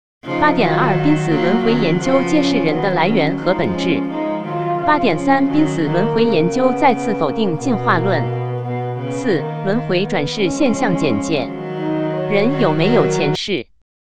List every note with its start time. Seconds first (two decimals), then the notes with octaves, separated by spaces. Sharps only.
0.24 C#3 F3 D#4
0.59 D#3 F#3 F4
0.94 F#4
1.29 F#3 A#3 F4
1.64 D#3 F#3 C#4
1.99 C#3 F3 B3
2.34 C#4
2.69 D#3 F#3 B3
3.05 C#4
3.39 F3 G#3 D#4
3.74 C#4
4.09 F3 G#3 D#4
4.44 D#3 F#3 F4
4.78 C#3 F3
5.14 C#4
5.49 D#3 F#3
5.83 D#3 A#3
6.18 C#3
6.53 B3
6.89 B3
7.24 A#3
7.58 B2 B3
7.94 A#3
8.28 B3
8.63 B2 B3
8.98 C#3 B3
9.33 D#3 A#3
10.03 B3
10.37 F3 G#3 C#4
11.42 D#3 F#3
11.77 D#4
12.12 C#5
12.47 D#3 F#3
12.82 D#3 F#3 A#4